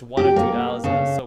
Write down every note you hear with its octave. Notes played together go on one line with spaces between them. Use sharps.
G4
A#3
C#3